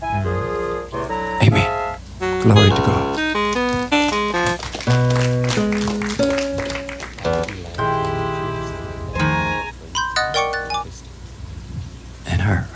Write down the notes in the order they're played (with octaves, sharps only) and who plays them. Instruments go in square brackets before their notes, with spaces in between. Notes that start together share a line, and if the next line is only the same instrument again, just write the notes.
[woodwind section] E4 E5 G#5
A#2 F3 F4 G#4
E2 A2 C3 A3 C6
D3 F#3 E4 A#5
G#4 C5 E5 F5 A5
[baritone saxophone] F#3
G#4
C#2
D#4
G#3
B3
D4
G#3
F3
[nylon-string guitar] B2
G#3
C#4
E2
[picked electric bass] A#2 D#3 [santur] G#3 G5 [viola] E4 G4
[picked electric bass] E2 F3 A3 [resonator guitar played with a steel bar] D#3 C5 [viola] G#5 A#5
[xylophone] B5 C6 G6
D#5 F#5 D#6 F#6 A6
A#4 D5 G5 C#6 D6 C#7
F#6 A6
G#5 D6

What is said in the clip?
Amen. Amen. Glory to God. And her.